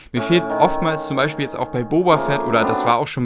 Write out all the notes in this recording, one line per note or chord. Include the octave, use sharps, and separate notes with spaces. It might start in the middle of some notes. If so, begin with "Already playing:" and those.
A2 C#4
D#3
C#3 F3 A3 A#3
F#3 B3 C4 D4